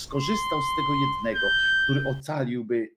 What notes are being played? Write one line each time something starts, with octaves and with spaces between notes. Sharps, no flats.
C6
G6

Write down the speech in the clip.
skoro skorzystał z tego jednego, który ocaliłby